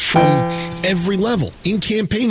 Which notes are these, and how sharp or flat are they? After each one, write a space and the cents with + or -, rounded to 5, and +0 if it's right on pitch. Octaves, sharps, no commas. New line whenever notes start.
E3 +45 G5 +0